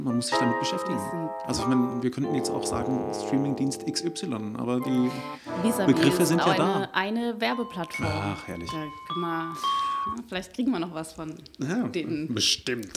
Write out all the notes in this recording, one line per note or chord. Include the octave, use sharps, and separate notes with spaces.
D5
E4 G#4 C5 A#5
G3 D6
G#2 F4 A4 G5
D3 C4 C6
F#2 B2 B3 D4 E4
C6
C#7
C6
D6
C#6